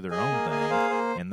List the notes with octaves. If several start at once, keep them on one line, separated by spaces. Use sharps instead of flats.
G#4 D#5 G#5
A#3
G#4 D#5 G#5
D#5
A#3 C5 F5
A#3 C5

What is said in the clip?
their own thing, and